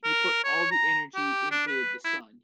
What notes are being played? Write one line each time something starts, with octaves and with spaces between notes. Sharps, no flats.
A#4
C#5
A#5
G4
D4
B4
E4